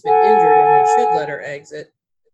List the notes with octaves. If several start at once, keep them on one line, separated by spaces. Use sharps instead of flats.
A4 F#5 G#5